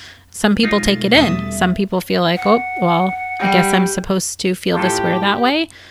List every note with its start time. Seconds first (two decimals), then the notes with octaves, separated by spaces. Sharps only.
0.63 B2 G#3 A3 D#4 F4 A6
1.15 E2 G3 E5 D#6
2.36 F#5
3.40 G3
4.74 A2 F4 G4 A4 G5